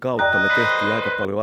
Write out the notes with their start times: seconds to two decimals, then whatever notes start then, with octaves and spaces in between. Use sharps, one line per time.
0.19 D5 D#5 G5 A#5 F#6
0.51 B4 C5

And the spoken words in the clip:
kautta me tehtiin aika paljon